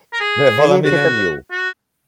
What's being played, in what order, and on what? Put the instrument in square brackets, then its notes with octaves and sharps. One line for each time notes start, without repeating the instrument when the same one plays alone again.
[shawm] A#4
G#4
F#4
F#4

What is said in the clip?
Mert valami nem jó.